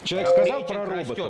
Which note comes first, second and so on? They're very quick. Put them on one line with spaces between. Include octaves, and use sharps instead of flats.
C#5 F5 C5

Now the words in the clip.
Человек как сказал про робота.